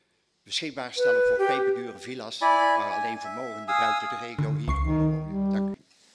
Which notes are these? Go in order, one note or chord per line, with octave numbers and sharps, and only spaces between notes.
B4
G4
E4 D5 G#5 B5
G#5
E5
F5 G#5 D#6 E6
D3
C#2 C#6 C7
D#3
G3